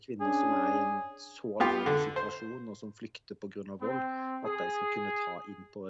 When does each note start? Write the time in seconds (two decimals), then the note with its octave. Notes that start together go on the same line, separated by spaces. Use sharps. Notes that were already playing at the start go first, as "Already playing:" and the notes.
0.20 C#4 D4 G#4
1.60 B3 F4 G4
1.86 D3
2.16 C5
3.81 C4
4.44 G#4